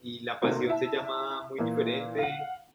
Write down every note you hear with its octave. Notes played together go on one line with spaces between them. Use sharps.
C3 D#3 A3 A#3 F#4 C5
E4 E5 A5
A#2 E3 A#3
F5 F#5